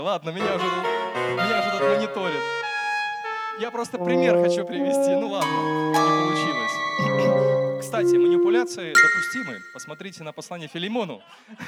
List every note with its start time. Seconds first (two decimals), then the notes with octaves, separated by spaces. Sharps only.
0.39 F2 G#2 E3 F#4 A4 E5
0.59 F4 F#4
0.83 F#3 A3 C#4 A#4
1.13 B2 B3 C5
1.38 D#5 F5
1.80 C#3
2.24 A#4
2.63 G#5
3.24 A4
3.97 F3
4.76 C#4
5.41 D#3 D#4 B5 C#6 G#6
5.94 D5 E5 G#5 C#6 B6
6.99 C#3 G3 C5
7.96 F4
8.95 F6 A#6 C7